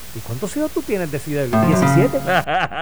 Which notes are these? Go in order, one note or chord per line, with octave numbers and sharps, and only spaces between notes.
A2
F3
F#2
C#3